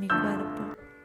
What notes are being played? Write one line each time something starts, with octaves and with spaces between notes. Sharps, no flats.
G1 F2 D3 F3 A3 E6 G6